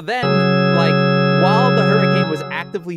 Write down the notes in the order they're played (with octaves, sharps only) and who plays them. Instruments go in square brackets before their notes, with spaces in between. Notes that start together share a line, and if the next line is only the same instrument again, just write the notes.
[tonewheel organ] C#3 F#3 G#4 E6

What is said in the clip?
then, like, while the hurricane was actively